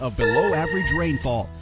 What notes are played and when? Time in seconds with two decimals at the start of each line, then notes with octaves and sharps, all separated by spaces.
0.21 A#4 A5
0.53 A#5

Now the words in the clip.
of below average rainfall.